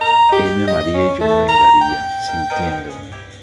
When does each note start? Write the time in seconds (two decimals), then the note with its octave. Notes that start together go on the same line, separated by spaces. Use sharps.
0.01 A#5
0.32 G4
0.67 D#5
0.80 D#5
0.94 C#4
1.20 A3
1.48 A#5
1.81 G5